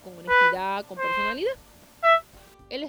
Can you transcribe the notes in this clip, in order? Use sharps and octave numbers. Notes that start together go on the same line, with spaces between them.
B4
C5
E5